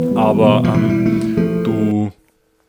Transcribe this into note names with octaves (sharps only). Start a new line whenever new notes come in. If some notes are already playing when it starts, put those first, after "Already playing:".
Already playing: E3 B3
G3
B2
F3
E3 E4
G3
A3 E4
F3 A3
A3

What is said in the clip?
aber ähm, du